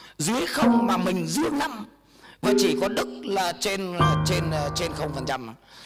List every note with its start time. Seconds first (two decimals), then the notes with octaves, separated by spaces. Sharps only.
0.62 A#3 B3
2.44 B3 G4 G#4
4.00 G#1 D#2 C6 D6 G6 G7